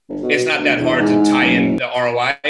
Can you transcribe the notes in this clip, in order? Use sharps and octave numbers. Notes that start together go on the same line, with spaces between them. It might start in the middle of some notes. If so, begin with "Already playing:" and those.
G1
B2
D2
E2
G#2
F#1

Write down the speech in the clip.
it's not that hard to tie in the ROI.